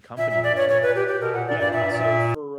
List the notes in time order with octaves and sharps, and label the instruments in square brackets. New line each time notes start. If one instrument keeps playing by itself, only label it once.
[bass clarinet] A#2 [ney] E5
[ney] E5
[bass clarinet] A#2
[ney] D5
[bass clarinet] G2 [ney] C#5
[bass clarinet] A#2 [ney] C#5
[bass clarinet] A#2 [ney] B4
[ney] G4
G4
[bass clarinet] B2 [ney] A#4
[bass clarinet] A#2 [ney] F#5
[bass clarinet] A#2 [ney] D5
[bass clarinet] G2 [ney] D5
[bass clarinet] A#2 [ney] E5
[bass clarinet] G2
[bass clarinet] A#2 [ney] D5
[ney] E5